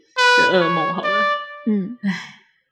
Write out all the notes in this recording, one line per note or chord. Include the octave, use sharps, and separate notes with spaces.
B4
C#5
D5